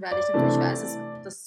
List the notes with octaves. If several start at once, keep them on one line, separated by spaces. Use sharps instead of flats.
D5
C3 E3 A3 D4